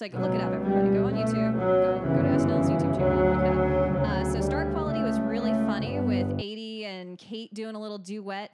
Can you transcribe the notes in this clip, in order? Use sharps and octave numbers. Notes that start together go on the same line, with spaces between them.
C#2 B2 F#3
G3
C#2 B2 A3
F#3
G1 F#2 C#3 E3
D2 C#3 F#3
D2 C#3 F#3
G3
C#2 C#3 A3
A3
G1 G2 B3